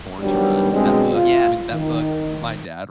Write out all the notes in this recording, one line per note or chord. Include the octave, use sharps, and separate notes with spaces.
D#3 F#3 G3 B3 D4
B2 F#3 G#3 C4 D4
F4
D#3